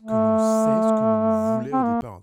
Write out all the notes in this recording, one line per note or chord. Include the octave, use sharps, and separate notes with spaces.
A3
C4
A#3